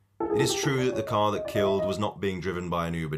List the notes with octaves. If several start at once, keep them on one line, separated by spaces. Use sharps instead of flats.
A4
G#4
A4
G4
A4
D5
C#5
D#5
D#5
D5
D#5
E5
D#5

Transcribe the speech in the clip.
It is true that the car that killed was not being driven by an Uber